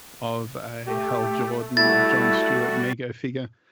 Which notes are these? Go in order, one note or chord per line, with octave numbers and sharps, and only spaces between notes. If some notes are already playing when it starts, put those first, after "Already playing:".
A3 G4
G3 A3 E4 F#4 A6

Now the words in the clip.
of a Hal Jordan or John Stewart Mego figure.